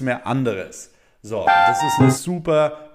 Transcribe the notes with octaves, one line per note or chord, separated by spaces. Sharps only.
F5 G5 A5
A#5
C3 G#4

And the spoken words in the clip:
mehr anderes. So, das ist eine super,